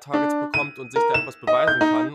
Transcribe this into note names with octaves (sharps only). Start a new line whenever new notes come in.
D4
D#7
A#4
E7
D#5
G6
D#4